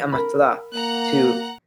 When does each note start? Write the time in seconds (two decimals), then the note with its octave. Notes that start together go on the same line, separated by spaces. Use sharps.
0.12 A#4 B5
0.73 A#3 F#5 A#5 F#6